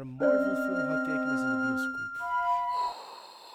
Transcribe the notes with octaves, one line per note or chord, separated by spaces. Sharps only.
C4 C#4 C5 D5 D#5 F6
F5 B5